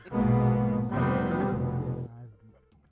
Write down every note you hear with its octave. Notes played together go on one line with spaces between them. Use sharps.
A#1 G#2 B2 G#3 A#3 B3
F1 C3 D#3 G3 B3 C4
F1 B2